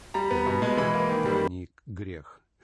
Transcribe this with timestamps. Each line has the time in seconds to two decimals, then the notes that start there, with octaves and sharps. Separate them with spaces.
0.14 G3 A#5
0.31 B3
0.46 B2
0.62 G#3
0.77 E3 B5
0.94 A#3
1.09 D#3
1.26 G3